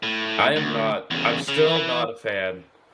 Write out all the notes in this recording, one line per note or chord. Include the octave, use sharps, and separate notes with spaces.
A2
D2
E2 C#3
C#3
E3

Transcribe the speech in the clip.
I am not. I'm still not a fan